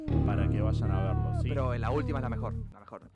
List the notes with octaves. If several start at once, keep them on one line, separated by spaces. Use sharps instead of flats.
D1 D#2